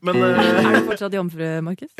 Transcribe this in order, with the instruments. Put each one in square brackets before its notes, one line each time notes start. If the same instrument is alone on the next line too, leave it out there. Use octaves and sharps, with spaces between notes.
[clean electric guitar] B2 [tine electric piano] B3
[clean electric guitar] A2
[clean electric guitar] A2 [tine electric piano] F#4